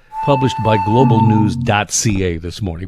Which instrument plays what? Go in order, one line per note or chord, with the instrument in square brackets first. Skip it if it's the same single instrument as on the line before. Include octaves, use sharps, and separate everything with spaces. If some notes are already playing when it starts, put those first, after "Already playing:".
[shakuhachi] A5
[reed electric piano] C3 A#3